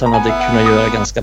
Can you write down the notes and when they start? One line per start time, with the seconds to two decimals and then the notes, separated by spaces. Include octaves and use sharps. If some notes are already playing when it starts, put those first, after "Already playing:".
0.06 A#5
0.13 B3 G#5
0.29 E5
0.40 F#5
0.66 D#6